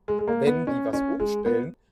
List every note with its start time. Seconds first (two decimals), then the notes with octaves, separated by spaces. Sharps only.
0.08 G#3
0.19 G#3
0.28 A#3
0.47 B3
0.67 C#4
0.93 C#4
1.20 G#3
1.46 B3